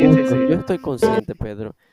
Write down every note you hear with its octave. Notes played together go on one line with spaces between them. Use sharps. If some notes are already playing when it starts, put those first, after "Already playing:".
Already playing: C4
A3